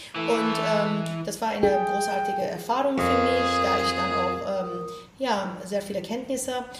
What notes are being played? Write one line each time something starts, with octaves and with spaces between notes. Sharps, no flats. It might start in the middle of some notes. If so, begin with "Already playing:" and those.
E3 A3
G#4 G5
F2 G#4 A#4 D#6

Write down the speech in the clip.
Und ähm, das war eine großartige Erfahrung für mich, da ich dann auch ähm, ja, sehr viele Kenntnisse